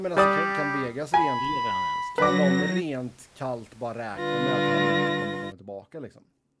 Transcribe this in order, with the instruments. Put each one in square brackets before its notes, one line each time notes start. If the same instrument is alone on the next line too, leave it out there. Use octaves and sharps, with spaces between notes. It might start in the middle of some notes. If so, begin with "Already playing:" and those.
[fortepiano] G3 D5 D#6 [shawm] G4
[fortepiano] G#5 [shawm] B5
[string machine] F#3 A#6 [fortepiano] B4 D6
[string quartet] D3 G3 F4 B4 A#6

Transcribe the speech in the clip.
Men alltså kan, kan Vegas rent... Lever han ens? Kan de rent kallt bara räkna med att han inte kommer komma tillbaka liksom?